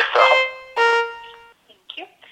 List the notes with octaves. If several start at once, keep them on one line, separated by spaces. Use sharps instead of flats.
C5
A#4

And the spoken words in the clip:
No problem. Thank you.